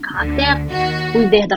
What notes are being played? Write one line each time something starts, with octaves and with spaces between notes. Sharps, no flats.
D2 D3
D#2 D#3 F#4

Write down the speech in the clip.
caractère ويبدا يهضر